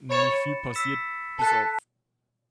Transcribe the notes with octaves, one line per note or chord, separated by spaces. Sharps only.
C#5 B5 A6 C#7 E7
E6 B6 E7
A4 A5 F#6 B6